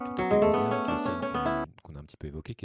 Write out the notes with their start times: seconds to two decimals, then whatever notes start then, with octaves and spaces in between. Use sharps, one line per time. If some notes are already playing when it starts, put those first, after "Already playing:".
Already playing: B3 C#4
0.18 F#3
0.31 G#3
0.42 A3
0.53 B3
0.71 C#4
0.88 D4
1.05 C#4
1.22 C#4
1.34 B3
1.45 E4